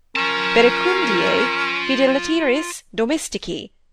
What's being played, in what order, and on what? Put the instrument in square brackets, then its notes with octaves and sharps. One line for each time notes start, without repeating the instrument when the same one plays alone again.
[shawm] C#4 [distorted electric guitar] F4 A5 [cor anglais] A#4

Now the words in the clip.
Verecundiae fidelitaris domestici